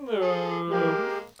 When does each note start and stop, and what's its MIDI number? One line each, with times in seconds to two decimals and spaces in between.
0.22 0.58 68
0.22 0.58 69
0.71 1.27 56
0.71 1.27 58
0.71 1.18 67
0.71 1.18 70